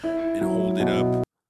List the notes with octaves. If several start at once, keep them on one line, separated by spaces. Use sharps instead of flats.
E4
F#3
B2